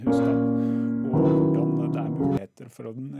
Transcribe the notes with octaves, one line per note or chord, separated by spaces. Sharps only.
A#2 A#3 C#4
D#3 F#3 C#4 E4 B4
C#3 F#3